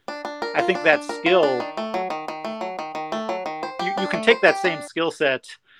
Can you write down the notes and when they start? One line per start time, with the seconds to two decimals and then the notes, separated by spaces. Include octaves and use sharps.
0.08 D4
0.25 D4
0.42 A#4
0.59 F4
0.75 D4
0.93 D4
1.09 A#4
1.26 F4
1.43 D4
1.60 D#3
1.77 A3
1.94 F#3
2.10 D#3
2.28 D#3
2.45 A3
2.61 F#3
2.79 D#3
2.95 D#3
3.12 A3
3.29 F#3
3.46 D#3
3.63 C5
3.79 G4
3.98 D4
4.14 A3
4.30 C5
4.48 G4
4.65 D4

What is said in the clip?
I think that skill. You you can take that same skill set,